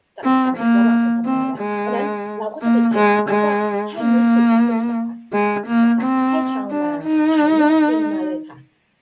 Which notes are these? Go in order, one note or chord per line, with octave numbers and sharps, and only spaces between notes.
C4
A#3
C4
G#3
A#3
G#3
G#3
A#3
G#3
A#3
C4
D4
D#4